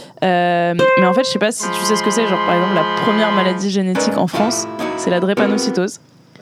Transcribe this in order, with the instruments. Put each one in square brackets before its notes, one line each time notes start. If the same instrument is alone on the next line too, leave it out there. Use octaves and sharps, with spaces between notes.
[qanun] C5
[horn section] F3 G#3 B5 C6
[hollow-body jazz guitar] G#3 C#4 D#4 A#4 B4 D5
A3 E4 F4 G4 A4 F5
A#3 D#4 E4 F#4
B3 C4 F4 G4 A4 A#4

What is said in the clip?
mais en fait, je sais pas si tu sais ce que c'est. Genre, par exemple, la première maladie génétique en France, c'est la drépanocytose